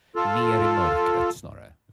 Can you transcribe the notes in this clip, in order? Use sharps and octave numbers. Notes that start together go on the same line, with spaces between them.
F4 A4